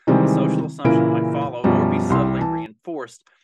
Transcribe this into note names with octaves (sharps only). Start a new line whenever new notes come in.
C3 D#3 E3 G3 G#3 C4
A#2 C#3 E3 E4 A#4 D7
F#2 B2 F3 G3
C2 G3 C6
E3 A5